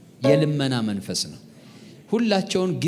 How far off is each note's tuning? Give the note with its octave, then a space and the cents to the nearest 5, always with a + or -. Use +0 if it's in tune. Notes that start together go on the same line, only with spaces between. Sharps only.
A3 +0 C#4 +0 C#5 -20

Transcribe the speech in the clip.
የልመና መንፈስ ነው። ሁላቸውን